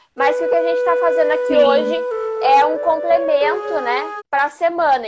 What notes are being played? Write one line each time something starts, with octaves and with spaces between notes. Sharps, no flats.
B4
A4
B4
D5
C#5
G#4